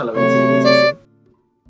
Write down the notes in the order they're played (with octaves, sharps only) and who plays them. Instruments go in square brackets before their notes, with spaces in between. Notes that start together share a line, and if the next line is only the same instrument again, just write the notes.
[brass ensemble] C3 F#3 A3 [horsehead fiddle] C#5
[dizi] D5